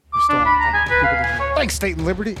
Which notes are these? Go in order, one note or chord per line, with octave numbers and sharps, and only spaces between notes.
D6
D4
B5
A#5
G#5
B4
F5
G#5
C#5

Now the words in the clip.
We're still on. I know. People can hear. Thanks, State and Liberty.